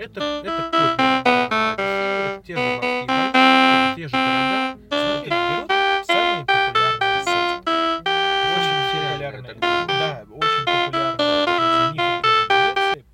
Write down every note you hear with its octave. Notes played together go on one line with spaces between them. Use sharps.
D4
E4
E4
C4
B3
A3
G3
B3
B3
C4
C4
C4
D4
F4
G4
F4
G4
A4
G4
F4
E4
G4
F4
G4
A4
F4
E4
D4
F4
E4
F4
A4
G4
G4